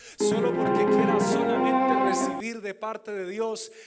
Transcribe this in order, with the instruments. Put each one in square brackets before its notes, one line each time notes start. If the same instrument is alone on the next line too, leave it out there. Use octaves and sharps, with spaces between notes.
[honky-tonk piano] G#3
G3
F3
[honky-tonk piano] F3 [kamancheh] C4
[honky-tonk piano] G3
G#3
[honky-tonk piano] G#3 [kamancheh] C4
[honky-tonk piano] G3
G#3
[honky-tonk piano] G3 [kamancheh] A#3
[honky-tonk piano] C#4
[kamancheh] C4 [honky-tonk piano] F4
[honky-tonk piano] G4
F4
C#4